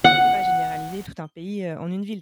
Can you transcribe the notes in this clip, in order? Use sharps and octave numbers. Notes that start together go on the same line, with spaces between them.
F#5